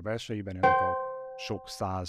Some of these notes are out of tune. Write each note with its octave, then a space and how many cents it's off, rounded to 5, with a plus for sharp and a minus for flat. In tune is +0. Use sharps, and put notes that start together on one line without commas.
C5 +0 G5 -30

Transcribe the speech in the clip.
belsejében ennek a sok száz,